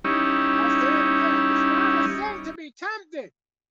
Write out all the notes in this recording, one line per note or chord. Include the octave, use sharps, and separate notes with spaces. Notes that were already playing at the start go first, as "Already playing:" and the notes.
G3 C#4 D#4 E4